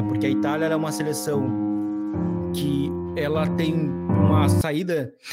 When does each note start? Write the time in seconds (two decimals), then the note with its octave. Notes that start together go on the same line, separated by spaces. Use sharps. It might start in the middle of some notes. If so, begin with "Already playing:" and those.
Already playing: G#2
1.33 G#2
2.14 F2
3.34 F2
4.09 G2
4.15 F2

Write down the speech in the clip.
Porque a Itália é uma seleção que ela tem uma saída